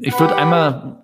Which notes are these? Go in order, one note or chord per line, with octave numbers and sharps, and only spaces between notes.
G4 B4 F#5 B5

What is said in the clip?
ich würde einmal,